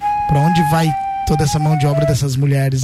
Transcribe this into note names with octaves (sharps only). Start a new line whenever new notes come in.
G#5
G5
G#5
G5
F#5
E5